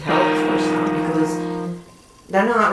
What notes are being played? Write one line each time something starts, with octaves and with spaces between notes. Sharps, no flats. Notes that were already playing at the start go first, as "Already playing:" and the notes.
F3 D#4 A#4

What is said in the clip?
help? Of course not, because they're not